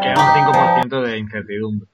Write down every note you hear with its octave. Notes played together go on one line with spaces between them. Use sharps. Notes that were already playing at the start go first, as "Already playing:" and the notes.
Already playing: G3 C4 F4
D#4 G4
F3